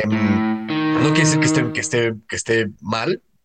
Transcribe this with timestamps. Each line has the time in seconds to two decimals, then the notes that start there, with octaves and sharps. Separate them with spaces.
0.12 A2
0.70 D#3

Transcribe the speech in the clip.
No quiere decir que esté, que esté, que esté mal,